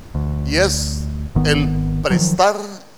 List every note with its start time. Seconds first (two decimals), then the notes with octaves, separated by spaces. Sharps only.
0.15 D2
1.35 G#1 D#3 B3
2.10 D#3 F3 F#3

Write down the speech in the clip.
y es el prestar